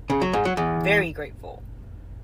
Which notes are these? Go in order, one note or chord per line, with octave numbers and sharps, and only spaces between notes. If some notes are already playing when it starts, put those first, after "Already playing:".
C#3
F#3
G#2
F#3
E2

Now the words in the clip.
Very grateful.